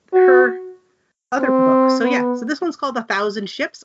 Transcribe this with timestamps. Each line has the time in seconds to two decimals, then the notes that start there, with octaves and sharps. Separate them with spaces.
0.13 F#4
1.40 C4
2.04 B3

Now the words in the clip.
her other book. So yeah, so this one's called A Thousand Ships.